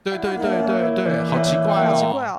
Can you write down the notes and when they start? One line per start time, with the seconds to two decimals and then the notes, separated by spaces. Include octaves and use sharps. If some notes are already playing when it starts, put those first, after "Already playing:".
0.12 E4 D5 F#5
0.36 A#3
0.43 C#5 E5
0.59 A#3
0.74 C#5 E5
0.82 E4
1.05 E3 D5
1.29 E3 D5
1.36 C#5 E5
1.52 E3
1.68 E5 G5
1.76 A#3